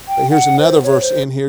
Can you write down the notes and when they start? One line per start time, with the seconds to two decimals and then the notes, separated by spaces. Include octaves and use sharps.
0.08 G5
0.31 F#5
0.59 C5
0.83 C#5
1.01 C5